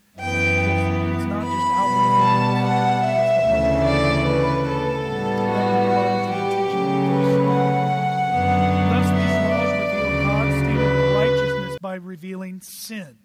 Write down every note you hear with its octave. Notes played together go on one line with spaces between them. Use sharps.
F#2 E3 B3 G5
B5
B2 G3 B3
A5
F#5
E5
D2 C#3 E3 A3 C#4
D5
B4
A4
A2 G3 B3
F#4
F#4
G4
C#3 F#3 A3 C#4
B4
F#5
F#2 D3 F#3 B3
E5
D5
D2 C#3 F#3
B4